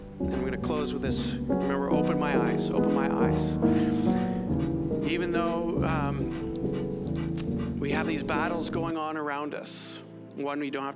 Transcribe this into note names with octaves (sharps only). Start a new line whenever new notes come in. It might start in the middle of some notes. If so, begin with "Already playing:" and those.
C#2 C#3 F#3 C#4 F#4
B2 F#3 B3 F#4
C#2 B2 A#3
F#3 C#4 G#4 B4
D#3 F#3 B3 D#4
D#3 F#3 A#3 E4 G#4
E3 G#3 B3
D#2 D#3 F#3 A#3
G#2 D#3 A#3 E4
A#2 F#3 B3
D#2 C#3 E3
C#3 E3 G#3 D#4 A#4
F#3 A#3 E4 B4
C#2 C#3 F#3 A#3 C#4
E3 B3 E4 B4
C#3 F#3 B3 E4 G#4
E2 C#3 E3
E2 C#3 F#3 A#3
A#2 F#3 C#4 G#4
B2 G#3 D#4 A#4
C#3